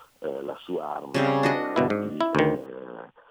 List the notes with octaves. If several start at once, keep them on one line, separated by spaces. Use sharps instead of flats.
C#3 G3 C4
D4 F#4 D#5
G1 B2 E4
G#2
E4
D2 D#3